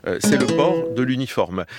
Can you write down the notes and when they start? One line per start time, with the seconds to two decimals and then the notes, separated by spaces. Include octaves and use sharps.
0.24 G#3
0.32 G3
0.40 G#4
0.48 E3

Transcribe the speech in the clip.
c'est le port de l'uniforme.